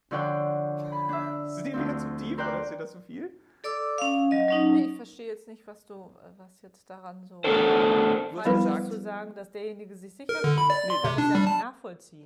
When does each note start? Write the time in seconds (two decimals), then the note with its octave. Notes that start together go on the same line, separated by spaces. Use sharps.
0.11 D3 F3 C#5 D5 F#5 G5
0.92 B5
1.09 D4 E5
1.74 D2 F3 C4
2.38 A#4 C5 D5 G5 F#6
3.64 A4 D5 D6 E6
3.98 C#4 F5
4.31 F#3 D#5
4.48 F#3 C#4 D#4
7.44 A3 B3 D4 A4 A#4 C5
8.45 F3 G3 B3 E4 A#4 B4
10.29 A#4
10.44 D3
10.58 B5
10.70 D5
10.90 C6
11.04 C3
11.18 D4
11.35 G3
11.47 A5